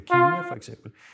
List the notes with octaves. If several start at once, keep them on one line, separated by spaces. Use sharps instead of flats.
F4